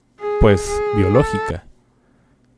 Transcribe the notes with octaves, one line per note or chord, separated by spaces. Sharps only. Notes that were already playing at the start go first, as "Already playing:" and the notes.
G#4
G#4
A4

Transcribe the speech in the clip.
pues, biológica